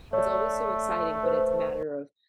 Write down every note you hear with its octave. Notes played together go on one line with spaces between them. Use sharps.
A3 C#5 D5
B4 C5